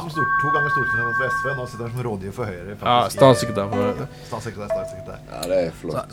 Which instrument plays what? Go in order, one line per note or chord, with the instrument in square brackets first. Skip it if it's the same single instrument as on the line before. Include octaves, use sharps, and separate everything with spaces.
[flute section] C#6 G6
[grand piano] D5
B3
[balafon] E5